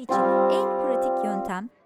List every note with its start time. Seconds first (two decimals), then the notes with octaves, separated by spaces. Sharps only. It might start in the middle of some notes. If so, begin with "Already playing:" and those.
0.09 G3 C4 F4 C5